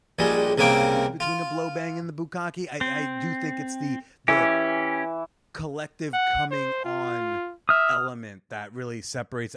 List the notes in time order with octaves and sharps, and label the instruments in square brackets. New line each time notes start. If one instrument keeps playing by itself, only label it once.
[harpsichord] A#1 G3 G#3
C2 C#3 A#3 C4 D6
F4
[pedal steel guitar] C4
[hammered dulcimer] E3 E5 [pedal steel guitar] C#4 G4
[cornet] F#5
C5
F4
[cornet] E5 [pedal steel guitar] D#6 F6